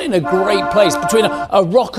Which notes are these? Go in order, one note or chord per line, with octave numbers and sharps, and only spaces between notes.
D4 F4